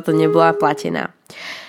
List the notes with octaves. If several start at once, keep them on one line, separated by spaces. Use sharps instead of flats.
G#4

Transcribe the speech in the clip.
to nebola platená.